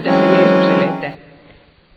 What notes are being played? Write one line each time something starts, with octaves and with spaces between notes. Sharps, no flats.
E3 F#3 G#3 C4 C#4